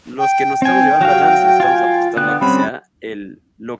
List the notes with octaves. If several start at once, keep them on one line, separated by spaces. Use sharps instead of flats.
G5
C4 G5 G#5
F#3 F#4 F5
F4 G#5
D3 B3 F#6
G3 C4 C#4 B5